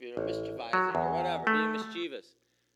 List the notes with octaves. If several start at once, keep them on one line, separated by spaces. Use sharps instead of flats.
A1
F#3
E2
A3